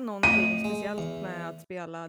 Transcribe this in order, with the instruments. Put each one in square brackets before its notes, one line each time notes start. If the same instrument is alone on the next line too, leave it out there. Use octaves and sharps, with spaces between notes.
[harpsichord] F2 A2 [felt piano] D#7
[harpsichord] G#3
E2